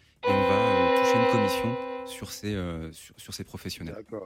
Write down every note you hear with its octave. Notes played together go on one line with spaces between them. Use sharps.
C4 B4